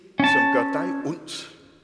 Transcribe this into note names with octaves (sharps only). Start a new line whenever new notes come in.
C#4 A5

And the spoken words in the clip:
som gør dig ondt